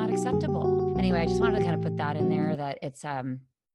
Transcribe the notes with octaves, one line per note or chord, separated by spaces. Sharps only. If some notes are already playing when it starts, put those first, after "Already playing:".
Already playing: B2 F#3 B3 D#4 F#4
G4
F#2 D3 G3 A#3 G#4
G4
F#4
F#4
C2 B2 F#3 B3 F#4
G4
F#4
G4
A2 E3 A3 G4
A#2 F3 G#3 C4 D#4 F#4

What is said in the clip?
not acceptable. Anyway, I just wanted to kind of put that in there that it's um